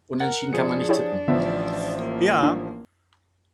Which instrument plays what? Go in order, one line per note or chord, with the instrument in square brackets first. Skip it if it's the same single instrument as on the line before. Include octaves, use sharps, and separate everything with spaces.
[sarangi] A#4 [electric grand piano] F#5
[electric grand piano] F3 G#4 C#7 [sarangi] D4
[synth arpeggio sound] E4 G4 C#5
[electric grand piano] A1 F3 E5 [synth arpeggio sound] D3 B3
[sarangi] A#3
[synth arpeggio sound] D4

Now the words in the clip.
Unentschieden kann man nicht tippen. Ja.